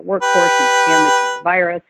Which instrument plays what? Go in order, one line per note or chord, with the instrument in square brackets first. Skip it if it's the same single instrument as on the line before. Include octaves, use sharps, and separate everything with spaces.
[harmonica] G4 B4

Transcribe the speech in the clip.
workforce and their families from the virus.